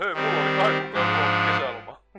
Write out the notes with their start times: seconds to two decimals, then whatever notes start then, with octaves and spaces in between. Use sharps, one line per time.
0.14 D#3 G3 C4
0.94 G#2 F3 G#3 D4